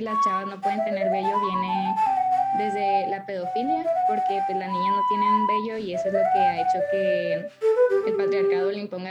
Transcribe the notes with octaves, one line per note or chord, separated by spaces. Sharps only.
C#6
G5
E5
D5
E5
G5
A5
B5
C#6
B5
A5
G5
A5
A5
G5
F#5
F#5
G5
F#5
E5
F#5
F#5
F#5
G5
B5
E5
D5
E5
F#5
G5
F#5
D5
A4
B4
G4
A4
G4